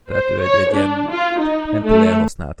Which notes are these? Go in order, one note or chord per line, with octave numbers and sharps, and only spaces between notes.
C5
C#5
D4
F4
D#4
A3